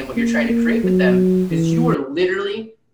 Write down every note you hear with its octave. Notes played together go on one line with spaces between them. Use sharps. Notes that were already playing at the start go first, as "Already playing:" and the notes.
A#3
A#3
F#3
E3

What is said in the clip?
and what you're trying to create with them is you are literally